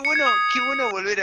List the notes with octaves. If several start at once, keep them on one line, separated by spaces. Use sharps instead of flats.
C#7
G#6
D#6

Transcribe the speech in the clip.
bueno, qué bueno volver